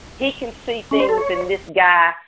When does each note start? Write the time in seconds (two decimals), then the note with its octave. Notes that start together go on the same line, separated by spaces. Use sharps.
0.91 C#4
1.00 C5
1.09 A4
1.18 C#5